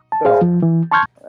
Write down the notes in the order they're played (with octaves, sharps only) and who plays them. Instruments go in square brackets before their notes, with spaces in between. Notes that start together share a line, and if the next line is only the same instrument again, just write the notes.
[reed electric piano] A5
G#4 C5 F5
F3
E3
A5 C6 C#6 F6 G6 G#6